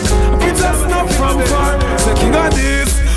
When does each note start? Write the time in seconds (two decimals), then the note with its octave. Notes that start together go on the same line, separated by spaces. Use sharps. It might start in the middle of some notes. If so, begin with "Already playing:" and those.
Already playing: G#2 F#3
0.11 G#2 F#3 G#4
0.40 D#2 D#3 F#3
0.70 D#2 D#3 F#3
1.00 C#2 C#3 F3 F#4
1.28 C#2 C#3 F3 F4
1.58 C#2 C#3 F#3 C#4
1.87 C#2 C#3 F#3 C4
2.02 G#4
2.17 C#2 C3 D#3 F#3 F#4
2.33 G#4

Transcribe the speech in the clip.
Pretend not from far. Say king of this.